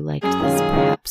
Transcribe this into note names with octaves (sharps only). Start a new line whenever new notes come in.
F#2 G#4
D#3 G#3 C#4 F4
F#2 G#4
D#3 G#3 C#4 F4